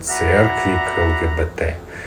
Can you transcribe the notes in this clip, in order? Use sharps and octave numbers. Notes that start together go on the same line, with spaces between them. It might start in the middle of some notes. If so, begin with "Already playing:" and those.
F#4 D5 E5 F#5 A#5 B5